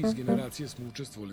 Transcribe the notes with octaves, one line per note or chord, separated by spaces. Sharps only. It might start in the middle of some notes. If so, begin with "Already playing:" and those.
A3
G3 A#3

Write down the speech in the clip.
iz generacije smo učestvovali